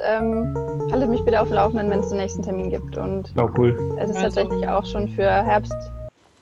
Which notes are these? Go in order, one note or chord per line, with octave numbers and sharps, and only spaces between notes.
D2 F5
E5
C#3
A#4
D3 A#4
A4
G1 G#4
G#4
F2 A4
G#4
D3 A4
A#4
E2 A4
G#4
F#3 A4
B4
A#4
F2 A#4
F3
C#2 A#4
C#3
F2
F2
F#2 A#4
A#4
C#3 A#4
A4
F#3 A4
A#1
F#3 A#4
A1
A2
B1
A#2 B4
A#1 D#5